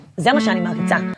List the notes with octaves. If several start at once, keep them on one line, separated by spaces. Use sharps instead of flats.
A3
F#3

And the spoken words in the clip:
זה מה שאני מעריצה